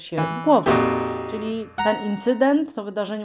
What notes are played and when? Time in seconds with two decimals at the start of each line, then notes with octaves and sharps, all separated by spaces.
0.18 E3
0.66 F2 A#2 D#4 F#4 G4
1.78 F#5 A#5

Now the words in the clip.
się w głowę. Czyli ten incydent, to wydarzenie